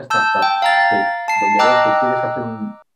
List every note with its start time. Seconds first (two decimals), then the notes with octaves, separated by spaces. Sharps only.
0.10 A5 E6 G6
0.42 G5
0.62 F5 A#5 A6
1.28 A5 C7
1.59 D#5 G5 A#5 D6 E6 F#6